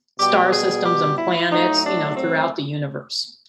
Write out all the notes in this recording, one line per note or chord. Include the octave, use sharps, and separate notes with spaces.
B2 G3 G4
G#4
G4
E4
A2 F#3 A3 D#4
D4
C4